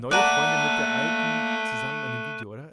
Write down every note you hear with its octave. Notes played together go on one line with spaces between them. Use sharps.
A3 A#3 D5 F#5 A5 A#5 F#6 D#7